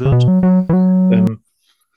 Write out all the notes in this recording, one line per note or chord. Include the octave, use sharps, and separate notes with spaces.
C#3
B2
F#3
F#3
E3
F#3